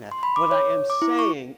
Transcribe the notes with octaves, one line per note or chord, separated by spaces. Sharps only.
C6
B5
D6
C#5
D6
E4
C#6